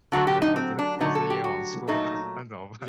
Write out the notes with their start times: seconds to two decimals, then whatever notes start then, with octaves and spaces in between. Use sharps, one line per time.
0.12 D3 F#3 A3 F#4
0.27 G4
0.42 D#4
0.56 C4
0.79 D4
1.00 D3 F#3 A3 D#4
1.15 A4
1.30 G4
1.44 F#4
1.88 A#2 F#3 A3 D#4